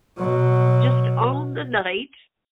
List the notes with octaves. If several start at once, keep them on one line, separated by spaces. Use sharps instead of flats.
B2 F#3